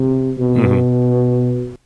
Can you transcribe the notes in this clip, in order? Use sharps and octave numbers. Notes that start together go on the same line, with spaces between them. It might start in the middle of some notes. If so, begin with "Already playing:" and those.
Already playing: C3
B2